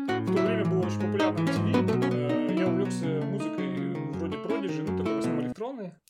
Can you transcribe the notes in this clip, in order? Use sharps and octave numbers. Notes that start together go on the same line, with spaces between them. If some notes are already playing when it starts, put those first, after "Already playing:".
Already playing: C#4
A2 F#4 F#5
F#3
E4 E5
A2
E3
G#2
G#3
G#2 D#4 D#5
E3
C#4 C#5
G#2
F#3 B3 B4
A3 A4
B2
C#4 C#5
B3
D#4
F#3
E4
B2
F#3
C#3
A3
D#4
F#3
C#3
D#3
F#2
A3
C#4 E4
D#3
F#2
A3 E4
B2